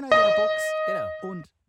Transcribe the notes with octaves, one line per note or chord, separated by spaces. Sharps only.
D#5